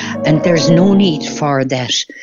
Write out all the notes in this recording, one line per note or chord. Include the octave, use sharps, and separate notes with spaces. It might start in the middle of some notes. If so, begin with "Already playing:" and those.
Already playing: G#2 D#3 A#3
C#5
D#4 D#5
C#5
C5
C#2 C3 D#3 A#3 C#5